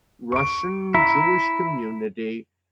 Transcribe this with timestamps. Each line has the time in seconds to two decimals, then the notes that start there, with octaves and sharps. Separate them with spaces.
0.32 C#6 D7
0.95 E4 A#5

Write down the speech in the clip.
Russian Jewish community